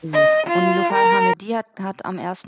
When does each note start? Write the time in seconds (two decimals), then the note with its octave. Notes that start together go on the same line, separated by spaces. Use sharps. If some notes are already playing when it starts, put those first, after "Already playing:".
0.14 D#5
0.47 F4
0.93 A#4